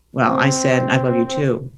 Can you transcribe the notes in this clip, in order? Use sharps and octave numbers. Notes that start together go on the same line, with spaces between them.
C4